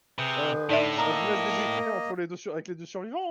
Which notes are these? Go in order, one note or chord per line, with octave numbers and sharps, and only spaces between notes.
C3 G#4 B4 C5
A2 D#4 D5 E5
A#3 D#5 A#5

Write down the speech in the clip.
Euh, bah, je vous laisse débriefer entre les deux sur- avec les deux survivants.